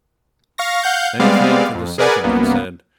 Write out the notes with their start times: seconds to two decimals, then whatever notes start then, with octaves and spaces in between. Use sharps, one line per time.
0.58 F5 C#6 A#6
0.83 F5 F#5 G6
1.19 G3 G#3 B3 C4 D5 F5
1.75 F2
1.98 G#4 A#4 B4 D5 F#5 G#5
2.24 C2 F#2 A#3 B3